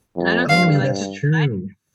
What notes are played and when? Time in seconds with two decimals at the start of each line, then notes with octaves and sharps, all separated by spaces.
0.17 F2
0.49 G2 F5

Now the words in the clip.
And I don't think Oh, we liked that's it. true.